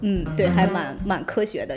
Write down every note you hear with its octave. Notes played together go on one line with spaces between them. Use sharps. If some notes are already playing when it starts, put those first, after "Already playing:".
D3
D#3
F3
G3
G3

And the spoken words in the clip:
嗯，对，还蛮蛮科学的。